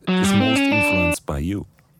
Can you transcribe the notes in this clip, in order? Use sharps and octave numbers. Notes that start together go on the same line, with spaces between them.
F#3
G3
C4
C#4
D4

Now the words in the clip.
is most influenced by you,